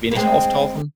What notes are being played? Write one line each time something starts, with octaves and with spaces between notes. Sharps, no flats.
A#3
G#3 C4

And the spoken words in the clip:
wenig auftauchen.